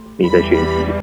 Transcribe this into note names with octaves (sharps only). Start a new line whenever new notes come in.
E2 E3 G3 B5
B5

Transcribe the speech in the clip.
你的学习。